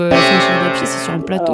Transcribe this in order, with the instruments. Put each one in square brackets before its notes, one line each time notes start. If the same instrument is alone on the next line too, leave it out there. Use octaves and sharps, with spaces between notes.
[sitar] C3 A3 [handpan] C#4 D5 E5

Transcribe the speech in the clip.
euh, Saint-Chély d'Apcher, c'est sur un plateau